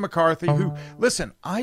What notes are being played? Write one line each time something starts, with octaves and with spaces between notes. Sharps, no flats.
D3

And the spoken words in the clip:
McCarthy, who, listen, I